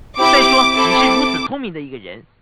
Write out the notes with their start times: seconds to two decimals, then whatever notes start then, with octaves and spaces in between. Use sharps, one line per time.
0.19 C4 E4 G4 D6
0.75 C4 E4 A4 D6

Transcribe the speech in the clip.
再说，你是如此聪明的一个人，